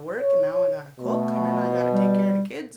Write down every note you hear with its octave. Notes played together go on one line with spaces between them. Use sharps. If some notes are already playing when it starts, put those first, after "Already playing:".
C#5
B2 A3
G3